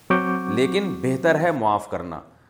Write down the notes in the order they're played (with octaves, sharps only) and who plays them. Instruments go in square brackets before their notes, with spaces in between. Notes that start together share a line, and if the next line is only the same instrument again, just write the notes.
[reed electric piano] F#3 C4 F#4 C#6 D6 G6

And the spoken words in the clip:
لیکن بہتر ہے معاف کرنا